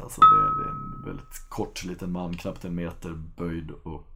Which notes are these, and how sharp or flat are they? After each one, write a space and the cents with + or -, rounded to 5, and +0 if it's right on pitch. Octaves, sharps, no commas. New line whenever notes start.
E6 -45